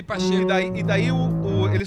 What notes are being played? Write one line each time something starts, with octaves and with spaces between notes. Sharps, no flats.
F#3
A1
G#2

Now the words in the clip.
e Pacheco. daí, e daí o, o- eles